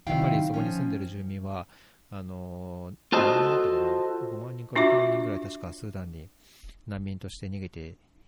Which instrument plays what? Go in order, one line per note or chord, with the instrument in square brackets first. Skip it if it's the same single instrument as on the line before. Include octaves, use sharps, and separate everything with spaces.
[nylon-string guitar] C3 D#3 F#3 E4 F5 G5
F3 C#4
[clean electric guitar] F4 F#4 A4 C5 D#5
[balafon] D4 F4 F#4 E5 D6